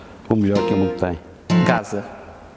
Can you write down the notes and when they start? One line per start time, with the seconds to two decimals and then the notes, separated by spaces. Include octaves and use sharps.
0.55 F3 C4 F4 A#4
1.50 F3 A3 D#4 F#4 C5